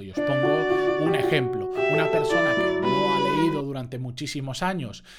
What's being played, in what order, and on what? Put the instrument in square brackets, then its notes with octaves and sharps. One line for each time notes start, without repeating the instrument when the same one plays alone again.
[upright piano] D4 [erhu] D5
[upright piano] F#4
F#4
F#4
G4
F#4
[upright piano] G4 [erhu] E5
[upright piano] A4
A4
[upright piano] E4 [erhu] D5
[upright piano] F#3
[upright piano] G3 [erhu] B4